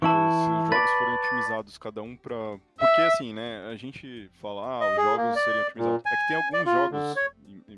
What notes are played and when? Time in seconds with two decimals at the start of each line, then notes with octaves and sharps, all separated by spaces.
0.02 E3 E4 A5 C#6
0.72 B4 D5 A6
1.24 A6
2.80 E5
4.80 D#5
4.97 G#4
5.17 A#3
5.36 D5
5.78 A#2
6.06 G#5
6.53 D5
6.66 F4
6.91 D3
7.16 C#5